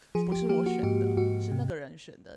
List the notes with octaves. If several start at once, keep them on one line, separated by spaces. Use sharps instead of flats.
F3 G#4
G4
A#3 G4
F#4
G#2 G4
G#2 F#4
C3